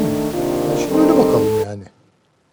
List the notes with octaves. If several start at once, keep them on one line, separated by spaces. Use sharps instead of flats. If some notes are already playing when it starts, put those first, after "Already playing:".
Already playing: D#3 A3 D4
C3 D#3 A#3 D4 F4
F2 D#3 G3 C4 D#4 A4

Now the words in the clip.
mi? Yani şimdi öyle bakalım yani.